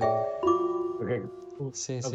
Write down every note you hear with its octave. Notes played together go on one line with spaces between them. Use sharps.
G#4 C#5 D5 E5 G5
F4 F#4 B5 D6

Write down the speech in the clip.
e- O que é que- Sim, sim.